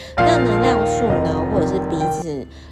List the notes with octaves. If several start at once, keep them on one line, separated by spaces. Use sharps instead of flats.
A#1 A#2 F3 F5
D#2 D#3 F5
F1 F2 D#3 D#5
F1 F2 C3 D#3
D#3 G5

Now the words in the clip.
那能量数呢，或者是彼此